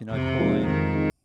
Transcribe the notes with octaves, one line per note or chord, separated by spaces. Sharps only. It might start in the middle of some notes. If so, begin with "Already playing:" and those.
F2 C3
F3 G#3 D#4 G#4
F2 D#3
D#4 G#4